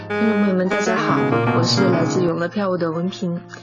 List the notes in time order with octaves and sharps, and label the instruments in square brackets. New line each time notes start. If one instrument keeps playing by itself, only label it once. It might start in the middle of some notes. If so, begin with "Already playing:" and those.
Already playing: [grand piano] G#2
[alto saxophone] G#3
G#3
F#3
[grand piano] D#3 [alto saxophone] A#3
[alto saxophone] G#3
[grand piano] C#3
[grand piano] B2 [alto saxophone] G#3
[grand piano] A#2 [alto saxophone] A#3
[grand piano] B2 [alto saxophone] A#3
[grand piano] B2
[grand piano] C#3 [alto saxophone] A#3
[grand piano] D#3 [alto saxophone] G#3